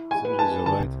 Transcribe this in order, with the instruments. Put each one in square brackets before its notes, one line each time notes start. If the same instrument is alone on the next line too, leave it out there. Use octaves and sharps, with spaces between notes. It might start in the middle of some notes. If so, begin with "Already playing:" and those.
Already playing: [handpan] E4
[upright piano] G#5
[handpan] B4
[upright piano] A5
[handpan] D3 [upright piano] A5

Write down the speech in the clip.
Sind wir soweit?